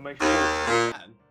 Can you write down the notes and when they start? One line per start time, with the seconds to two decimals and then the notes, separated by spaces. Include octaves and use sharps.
0.20 D#2
0.65 A#2